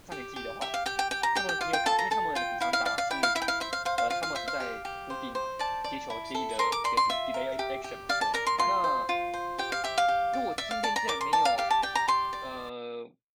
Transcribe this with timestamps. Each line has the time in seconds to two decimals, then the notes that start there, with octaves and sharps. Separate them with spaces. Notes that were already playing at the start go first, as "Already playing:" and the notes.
0.12 G4
0.36 G4
0.61 G4 E5
0.74 F5
0.86 G4 G5
0.99 G5
1.11 G4 G5
1.23 A#5
1.35 G4 G5
1.49 G5
1.61 F4 F5
1.73 G5
1.86 A4 A5
1.99 A#5
2.11 A4 A5
2.35 F4 G5
2.60 E4 F5
2.73 F5
2.85 D5 F5
2.98 F5
3.10 E4 G5
3.23 F5
3.35 E4 E5
3.42 G5
3.48 F5
3.60 C5 E5
3.73 F5
3.85 C5 F5
3.98 F5
4.10 F4 F5
4.23 F5
4.35 C5 E5
4.48 F5
4.60 G4
4.85 G4
5.10 C5
5.35 C5
5.59 D5 A5
5.84 D5
6.10 E4
6.35 A4
6.59 A#4 C6
6.72 D6
6.84 D5 C6
6.97 C6
7.09 F4 E5
7.34 A#4
7.59 G4
7.84 G4
8.09 D5 F5
8.21 A5
8.34 A#4 A#5
8.46 C6
8.58 F4 C6
8.84 C5
9.09 F4
9.34 C5
9.59 G4 G5
9.72 F5
9.84 G4 E5
9.98 F5
10.08 G4
10.33 D5
10.58 D5 E5
10.71 F5
10.83 D5 A5
10.96 A#5
11.08 A#4 D6
11.21 C6
11.33 D5 A5
11.45 F5
11.58 G4 F5
11.71 A5
11.82 D5 G5
11.95 A#5
12.08 G4 C6
12.33 D5